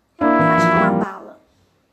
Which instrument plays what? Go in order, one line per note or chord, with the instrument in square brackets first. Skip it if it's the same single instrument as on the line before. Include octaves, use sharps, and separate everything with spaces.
[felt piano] A#3 D4 [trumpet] E4
[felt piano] E3
F3
G3 A#3